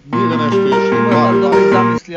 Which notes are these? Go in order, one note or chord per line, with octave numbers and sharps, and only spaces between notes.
A#2
A#2
G3
G3 A#4
A#2
A#2
G3
G3 A#4
A#2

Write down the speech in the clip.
nije ga nešto išlo. Imao je Pa- par dobrih pas- zamisli,